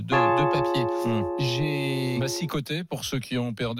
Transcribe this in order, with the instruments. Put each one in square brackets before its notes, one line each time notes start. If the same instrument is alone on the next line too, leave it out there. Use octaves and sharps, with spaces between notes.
[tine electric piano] F4 G#4 C#5 A5